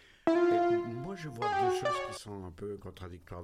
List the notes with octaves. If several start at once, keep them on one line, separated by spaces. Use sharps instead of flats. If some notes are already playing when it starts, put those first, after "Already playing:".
E4
F4
G#4
G4
F#4
D5
C#5